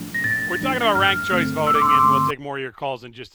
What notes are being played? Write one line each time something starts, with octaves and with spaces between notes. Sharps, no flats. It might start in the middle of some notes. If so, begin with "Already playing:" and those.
Already playing: A2 F3 A3 D4
A#6
A2 A6
F3 A3 D4
G2 F6
D3 A3 C4
G2 E6
D6
C6
D6
D3 A3 C4